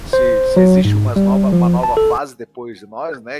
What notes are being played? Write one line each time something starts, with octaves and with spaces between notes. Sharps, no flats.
C5
F#3
G#2
G3
F3
A5
A4